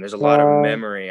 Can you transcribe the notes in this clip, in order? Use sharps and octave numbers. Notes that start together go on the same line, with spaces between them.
D3